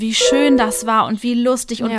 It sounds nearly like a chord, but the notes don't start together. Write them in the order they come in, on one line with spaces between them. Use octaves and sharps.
B4 C5 D#5 G#4 F4